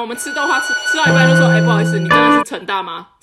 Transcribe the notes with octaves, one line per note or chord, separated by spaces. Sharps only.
F#6
E3 C5
D4 B4 D5